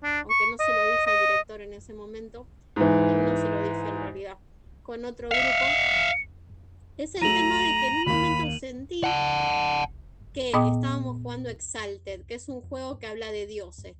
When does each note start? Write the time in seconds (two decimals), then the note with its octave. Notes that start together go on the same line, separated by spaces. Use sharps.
0.03 D4
0.30 C#6
0.60 D#5
1.07 D#5
2.76 G#2 E3
5.31 E5 F5 C#7
7.21 F#3 A3 A#5 D#7 F7 F#7
8.06 D#2 A#3 B5
9.04 F#5 A5
10.54 A#2 B3 D#5 G5 D6 D#6